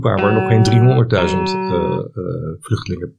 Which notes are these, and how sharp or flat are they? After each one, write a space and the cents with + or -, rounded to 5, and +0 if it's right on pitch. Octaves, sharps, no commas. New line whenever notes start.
F#3 +35
F#3 +35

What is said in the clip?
kwamen er nog geen 300.000 vluchtelingen